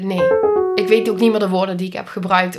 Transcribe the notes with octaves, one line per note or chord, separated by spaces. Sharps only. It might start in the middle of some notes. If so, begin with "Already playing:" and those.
C5
A4
G#4
F#4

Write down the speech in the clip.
nee. Ik weet ook niet meer de woorden die ik heb gebruikt